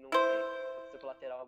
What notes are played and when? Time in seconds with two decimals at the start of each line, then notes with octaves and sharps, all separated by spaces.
0.12 E4 C5